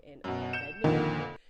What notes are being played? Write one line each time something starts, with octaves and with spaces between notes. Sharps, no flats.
F#2 B2
G6 C#7 E7
F2 A#2 D3 D#3